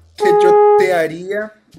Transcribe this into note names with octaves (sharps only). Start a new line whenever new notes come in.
G#4